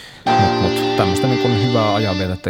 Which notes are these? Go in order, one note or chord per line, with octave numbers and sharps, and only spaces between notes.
A#1 A#2 F3 D4 G4 G5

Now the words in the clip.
Mutta mut, tämmöistä niin hyvää ajanvietettä